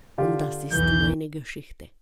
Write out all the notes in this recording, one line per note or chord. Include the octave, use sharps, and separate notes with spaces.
D3 F4 G4
B1 E2 E3 G6